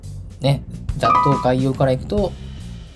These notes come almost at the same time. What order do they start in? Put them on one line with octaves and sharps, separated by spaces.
D#6 D6 B5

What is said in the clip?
ね、ざっと概要からいくと、